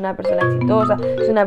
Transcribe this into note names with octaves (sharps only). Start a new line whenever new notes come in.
C5 D#5
G2 B2 F4 C#6 G#6
B3
D#6 E6
A#4 C5
F#4 A4 C5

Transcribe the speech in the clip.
una persona exitosa, soy una